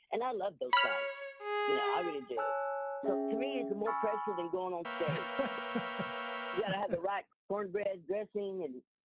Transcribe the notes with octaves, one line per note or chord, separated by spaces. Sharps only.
C#5 B5 F6
G#4
C#5 G#5 A5 E6 F#6
C#4 G#4 E5 G5
G#5 B5 C#6 E6 F6 A6
A#3 B4 C#5 E5 F5 G5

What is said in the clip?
And I love those times. You know, I really do. So to me, it's more pressure than going on stage. you got to have the right cornbread dressing and